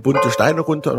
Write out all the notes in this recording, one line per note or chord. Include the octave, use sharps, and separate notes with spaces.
A4 C5 C#5 F#5 A5 C6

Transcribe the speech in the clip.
bunte Steine runter und